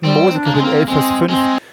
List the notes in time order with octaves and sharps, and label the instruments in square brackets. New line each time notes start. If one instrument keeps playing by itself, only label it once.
[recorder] G3 [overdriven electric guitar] C4
[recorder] D#4
D4
[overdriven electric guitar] A#3
G#3
[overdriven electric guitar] A#3 [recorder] C4
[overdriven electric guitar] G#3 [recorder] C4
[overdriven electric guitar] G#3 [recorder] C4